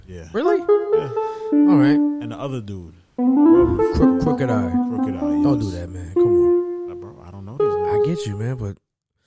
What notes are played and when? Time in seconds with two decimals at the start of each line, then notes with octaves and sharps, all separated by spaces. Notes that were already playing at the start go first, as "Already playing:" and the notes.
0.45 F4
0.68 G#4
0.92 A4
1.16 A4
1.52 D4
3.18 B3
3.27 C4
3.37 D4
3.46 E4
3.55 F4
3.79 A4
4.02 C4
4.26 B3
4.50 B3
4.74 B3
4.98 C4
5.22 D4
6.16 F4
7.60 G#4